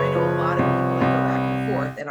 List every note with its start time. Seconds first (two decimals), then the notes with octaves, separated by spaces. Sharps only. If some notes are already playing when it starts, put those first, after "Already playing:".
Already playing: F#1 B4 C#5
0.16 F3
0.59 C2
1.01 C2